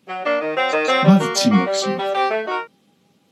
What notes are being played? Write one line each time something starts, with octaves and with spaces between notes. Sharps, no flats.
F#3
A#3 D4
D#3
F#3 C4
D#3
F#3 C4
G3
A#3 F#4 A#4
G3
A#3 F#4 A#4
G3
C4 G4
G3
C4 G4
A3
D#4 F#4 A#4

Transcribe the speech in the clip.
まず沈黙します。